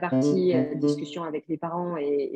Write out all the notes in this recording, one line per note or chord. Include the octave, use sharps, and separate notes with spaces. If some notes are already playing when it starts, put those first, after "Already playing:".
C3
D3
C3
D3